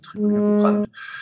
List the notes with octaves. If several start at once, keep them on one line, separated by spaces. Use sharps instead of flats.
G#3